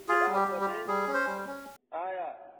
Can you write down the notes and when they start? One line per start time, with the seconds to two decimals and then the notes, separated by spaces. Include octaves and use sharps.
0.08 F4 G#4
0.28 G3
0.35 G4
0.48 G3
0.61 G4
0.68 F4
0.87 G3 G#4
1.07 C#4
1.14 C5
1.27 G3
1.47 C#4